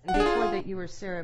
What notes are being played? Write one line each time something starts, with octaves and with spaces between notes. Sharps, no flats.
F#5
D4
G#4
F4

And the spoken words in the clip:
And before that, you were Sarah.